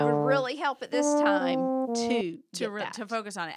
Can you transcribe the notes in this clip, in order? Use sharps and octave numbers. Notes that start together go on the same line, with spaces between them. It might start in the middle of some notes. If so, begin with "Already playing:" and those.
Already playing: D3
D4
C4
A#3